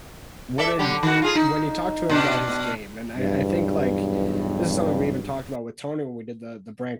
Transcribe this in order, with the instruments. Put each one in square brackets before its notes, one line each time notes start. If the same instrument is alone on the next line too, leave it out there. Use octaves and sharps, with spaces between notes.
[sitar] A4 D5 E5
D3 F#3 G4
D#3 F#4
F4 G#4
D#4
B2 D4
[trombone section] B1 E2 G2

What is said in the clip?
what did when you talked to him about his game, and I, I think like this is something we even talked about with Tony when we did the the Brandt